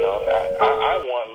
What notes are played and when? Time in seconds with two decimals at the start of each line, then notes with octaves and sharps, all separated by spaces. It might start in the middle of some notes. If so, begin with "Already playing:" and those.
Already playing: A#4
0.27 C#5
0.61 A4 D#6